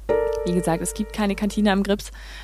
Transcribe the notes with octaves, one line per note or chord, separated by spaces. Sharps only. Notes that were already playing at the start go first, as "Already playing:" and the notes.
A4 A#4 D5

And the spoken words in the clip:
Wie gesagt, es gibt keine Kantine am Grips,